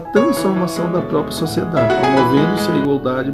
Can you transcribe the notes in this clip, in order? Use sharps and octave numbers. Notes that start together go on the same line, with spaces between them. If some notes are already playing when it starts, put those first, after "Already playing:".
C#3 C#5
E3
E3
G#3
B2
G#3
E3
G#3
C#3 E4 E5
F#4 F#5
F#3
G#4 G#5
E3 B4 B5
G#3
G#3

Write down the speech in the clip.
transformação da própria sociedade, promovendo-se a igualdade